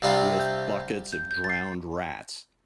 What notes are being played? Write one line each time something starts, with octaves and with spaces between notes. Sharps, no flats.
C2 C3 G3 D4 F4 F5
G6
G6
G6
A6
C7